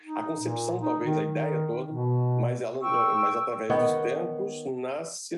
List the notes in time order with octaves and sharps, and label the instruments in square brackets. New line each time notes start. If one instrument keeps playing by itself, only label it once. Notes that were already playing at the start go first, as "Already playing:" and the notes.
[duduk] D#4
A#2
D#4
D#3
D#3
B2
[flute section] G5 C#6 E6
[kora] D#3 B3 C#5